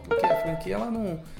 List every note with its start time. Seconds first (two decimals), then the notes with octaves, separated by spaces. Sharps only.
0.11 A#4
0.17 C#5
0.24 A5
0.30 E5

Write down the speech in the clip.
Porque a franquia ela não